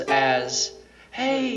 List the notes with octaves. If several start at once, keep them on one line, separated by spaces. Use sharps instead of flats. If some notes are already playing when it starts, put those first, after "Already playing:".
G4 A4 E5 G5 G#5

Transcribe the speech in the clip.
as hey,